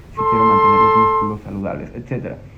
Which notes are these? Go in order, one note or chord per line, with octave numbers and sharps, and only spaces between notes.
A4 C6